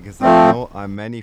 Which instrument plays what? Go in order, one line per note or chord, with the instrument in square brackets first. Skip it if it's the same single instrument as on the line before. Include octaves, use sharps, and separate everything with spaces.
[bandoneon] F3 A3 C4